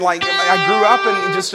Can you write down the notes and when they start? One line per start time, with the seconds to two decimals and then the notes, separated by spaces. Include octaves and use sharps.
0.23 G4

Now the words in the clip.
like I grew up in just